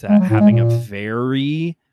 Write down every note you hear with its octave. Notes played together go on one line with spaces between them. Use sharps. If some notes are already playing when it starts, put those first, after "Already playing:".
G#3
F#3
A2
G#3
A#2